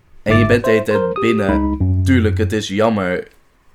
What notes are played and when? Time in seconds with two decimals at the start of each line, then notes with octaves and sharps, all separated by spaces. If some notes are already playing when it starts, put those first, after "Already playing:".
0.28 G1 G#2 E5 D6 A6
0.64 C5 E5
0.91 A#4 C5
1.16 G4 D#6
1.49 C#2 G#3 D#4 B5
1.80 F#2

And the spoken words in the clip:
En je bent de hele tijd binnen. Tuurlijk, het is jammer.